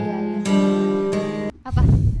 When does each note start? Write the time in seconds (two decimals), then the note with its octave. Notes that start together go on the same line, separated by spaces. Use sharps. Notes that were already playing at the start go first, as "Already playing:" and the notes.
Already playing: G#2 F3 G#3
0.45 D#2 D3 F3 G3
1.12 D#2 D#3 G#3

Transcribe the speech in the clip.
Iya, iya. Apa?